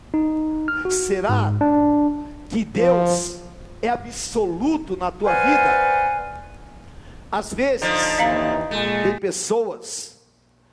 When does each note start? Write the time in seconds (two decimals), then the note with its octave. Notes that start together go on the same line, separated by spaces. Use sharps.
0.14 D#4
0.68 F6
0.85 F#4
1.29 G#2
1.61 D4
2.79 F3
5.25 B4 C5 D5 F5 F#5 G#5
7.82 D3 F3 D#4
8.18 D#2 C3 E3 D#5 F5 A#5
8.71 A#2 G#3 A3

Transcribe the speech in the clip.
Será que Deus é absoluto na tua vida? Às vezes, tem pessoas